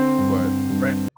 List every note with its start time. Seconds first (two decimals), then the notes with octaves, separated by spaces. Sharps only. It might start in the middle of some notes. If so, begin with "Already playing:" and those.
Already playing: D3 C4 C5
0.18 G2
0.44 D3
0.70 G2